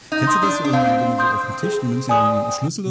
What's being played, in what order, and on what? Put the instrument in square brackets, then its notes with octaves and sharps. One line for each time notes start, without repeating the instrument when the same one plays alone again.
[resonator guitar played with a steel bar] D#4
[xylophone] C6 D#6 G6
[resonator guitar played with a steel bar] D4
D4
[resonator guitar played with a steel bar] C4 [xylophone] F5
[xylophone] C6 D#6 G6
G#4
D5 G#5 D#6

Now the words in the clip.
Kennst du das so irgendwie so, wenn du so auf dem Tisch, du nimmst ja irgendwie einen Schlüssel Mhm.